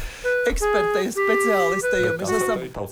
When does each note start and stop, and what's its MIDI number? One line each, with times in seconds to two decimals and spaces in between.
0.24 0.48 71
0.61 1.01 68
1.16 1.79 67
1.83 2.15 71
2.27 2.54 66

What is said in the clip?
ekspertei, speciālistei, jo mēs esam.